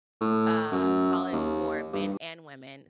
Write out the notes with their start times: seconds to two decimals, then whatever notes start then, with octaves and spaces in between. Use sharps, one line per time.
0.20 A2
0.71 F#2
1.33 D#2
1.93 G2